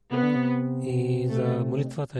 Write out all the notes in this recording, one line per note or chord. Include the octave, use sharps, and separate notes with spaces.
C3 B3
D3
C3
A3